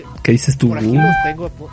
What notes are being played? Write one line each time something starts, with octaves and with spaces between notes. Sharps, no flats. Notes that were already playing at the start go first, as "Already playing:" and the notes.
G5